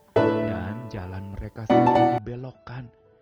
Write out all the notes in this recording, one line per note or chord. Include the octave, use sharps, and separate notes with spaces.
A2 A3 D4 B4 E5
B2 B3 D4 D5 F#5
A5
D5 F#5